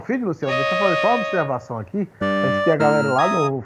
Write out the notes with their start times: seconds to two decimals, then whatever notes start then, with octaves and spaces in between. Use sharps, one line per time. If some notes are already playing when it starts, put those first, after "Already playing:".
0.44 C#5 D#5
2.21 G2 D5
2.80 A2 A#5 E6 F6
3.19 E5 A#5 D#6 G#6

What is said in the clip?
feed, Luciano, deixa eu fazer só uma observação aqui. Antes que a galera lá no